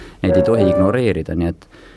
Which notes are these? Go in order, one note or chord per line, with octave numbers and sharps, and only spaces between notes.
A2 F#3 A#3 C#5
C3 E3 G3 D5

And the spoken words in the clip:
Neid ei tohi ignoreerida, nii et